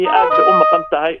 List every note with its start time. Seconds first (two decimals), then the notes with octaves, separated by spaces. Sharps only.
0.05 D#4
0.14 A4
0.22 B4
0.30 D#5